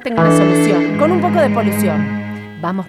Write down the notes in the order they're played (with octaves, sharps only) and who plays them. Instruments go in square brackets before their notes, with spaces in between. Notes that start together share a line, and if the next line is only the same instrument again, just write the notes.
[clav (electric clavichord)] E3 [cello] D4 A4
[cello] G#2 G#3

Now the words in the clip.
tengo una solución, con un poco de polución. Vamos